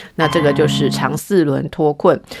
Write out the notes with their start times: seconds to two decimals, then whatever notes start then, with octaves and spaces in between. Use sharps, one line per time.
0.22 E2 C#3 C6
0.39 G#3